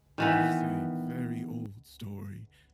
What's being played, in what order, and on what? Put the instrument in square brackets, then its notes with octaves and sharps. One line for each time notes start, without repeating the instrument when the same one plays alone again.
[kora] D#3 E3 B3